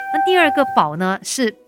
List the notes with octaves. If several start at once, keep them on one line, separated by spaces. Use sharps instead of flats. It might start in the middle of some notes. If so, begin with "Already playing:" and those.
Already playing: G5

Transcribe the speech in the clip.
那第二个保呢是。